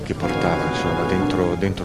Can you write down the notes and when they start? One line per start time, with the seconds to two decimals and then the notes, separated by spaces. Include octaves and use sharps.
0.22 F1 B3 C#4 F#4 F5 G#5
1.22 D4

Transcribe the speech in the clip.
che portava, insomma, dentro, dentro